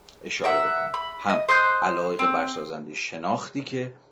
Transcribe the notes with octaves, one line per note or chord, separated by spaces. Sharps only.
A#4 E5 F#5
B5
D#5
C5 D#5 F#6 G6
C4